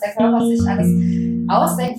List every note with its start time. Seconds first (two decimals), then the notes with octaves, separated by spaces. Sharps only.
0.20 A#3
0.40 A#3
0.59 F#2
0.80 F3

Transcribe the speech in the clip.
der Körper sich alles ausdenkt.